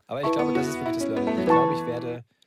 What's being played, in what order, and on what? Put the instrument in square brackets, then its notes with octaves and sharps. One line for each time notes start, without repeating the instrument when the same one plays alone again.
[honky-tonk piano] E4 [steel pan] B4 A5 C#6
[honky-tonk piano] B3
F#4
E4
C#4
B3
A3
F#3
[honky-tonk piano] E3 [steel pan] B4 A5 C#6